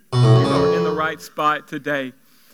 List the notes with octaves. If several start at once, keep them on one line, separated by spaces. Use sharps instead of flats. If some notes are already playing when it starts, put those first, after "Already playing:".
B2
A2
F#2
C#3
F2